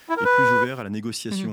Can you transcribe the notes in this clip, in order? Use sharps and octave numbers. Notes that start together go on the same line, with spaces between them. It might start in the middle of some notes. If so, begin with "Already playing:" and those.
E4
A#4
B4